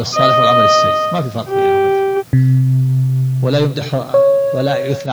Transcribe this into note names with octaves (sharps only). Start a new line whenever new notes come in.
D#5
G4
C3
C#5